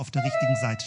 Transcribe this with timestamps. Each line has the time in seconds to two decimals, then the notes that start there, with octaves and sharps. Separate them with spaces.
0.16 F5
0.25 D#5
0.33 E5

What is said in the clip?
auf der richtigen Seite